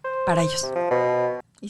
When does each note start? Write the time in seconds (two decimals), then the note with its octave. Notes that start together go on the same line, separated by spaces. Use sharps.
0.04 C5
0.63 C3
0.76 F3
0.91 B2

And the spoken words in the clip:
para ellos. Y